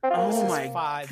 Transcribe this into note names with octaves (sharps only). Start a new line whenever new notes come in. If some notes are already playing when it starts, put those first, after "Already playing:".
C4
F4
A#3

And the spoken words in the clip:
Oh my 5G.